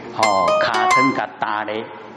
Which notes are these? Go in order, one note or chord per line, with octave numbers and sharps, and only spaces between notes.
C6
D#5
F#4
C6